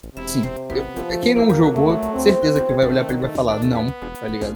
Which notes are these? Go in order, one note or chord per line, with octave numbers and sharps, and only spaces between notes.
C3
F3
A#3
A3
C4
D#3